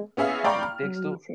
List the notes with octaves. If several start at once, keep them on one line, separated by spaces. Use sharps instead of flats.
B3 C#4 G#4 E5 F5
D5 F5 G5 A#5 B5 C#6
F6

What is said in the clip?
El texto Dice.